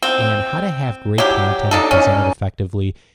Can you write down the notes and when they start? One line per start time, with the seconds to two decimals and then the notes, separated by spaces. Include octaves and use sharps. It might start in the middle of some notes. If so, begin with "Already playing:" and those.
0.03 C4
1.18 F#3 G4
1.71 D4 D#4 A4
1.91 C#4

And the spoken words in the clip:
and how to have great content and present it effectively